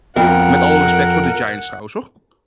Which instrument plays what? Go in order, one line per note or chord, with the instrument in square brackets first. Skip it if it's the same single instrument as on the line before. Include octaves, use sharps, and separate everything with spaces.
[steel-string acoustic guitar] F2 [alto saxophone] A#4 [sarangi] F#5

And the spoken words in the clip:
Met alle respect voor de Giants trouwens, hoor.